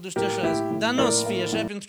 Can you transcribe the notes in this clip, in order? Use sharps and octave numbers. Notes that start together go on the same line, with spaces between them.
A2 G4 A#4
A2 E4 G4
A2
A2 A#4 D5
A#3
A2